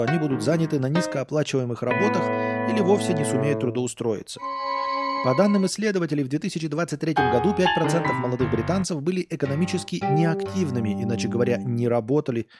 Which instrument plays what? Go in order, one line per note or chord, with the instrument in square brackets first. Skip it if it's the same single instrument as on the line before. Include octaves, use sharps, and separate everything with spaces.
[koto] F#4 [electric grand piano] F5 G6
[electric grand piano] G#2 D#3
[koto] D#4 [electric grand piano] C5
[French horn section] A2 [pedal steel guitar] B3 B4
[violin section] C#4 B5 C#7 [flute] C6
[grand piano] F2 G#4 F#5 G#5 G6
G#5 A5 G#6 A6 F7 F#7
D3 D#3
C3 B5 B6
G1
[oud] G2 F3
G3 G4
G2